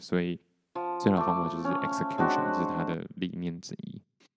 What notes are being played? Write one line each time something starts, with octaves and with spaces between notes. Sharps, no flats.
F3
A3 D6
C#4
G#3 C4 D4 F#4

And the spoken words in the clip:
所以 最好的方法就是 execution 嘛，这是他的理念之一。